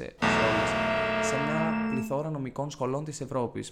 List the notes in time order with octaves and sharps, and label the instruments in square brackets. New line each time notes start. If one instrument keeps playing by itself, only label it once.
[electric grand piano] B1 E2 [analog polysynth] A3 E7 [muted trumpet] A#3 [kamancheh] E5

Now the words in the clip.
ε, σε όλες, σε μια πληθώρα νομικών σχολών της Ευρώπης.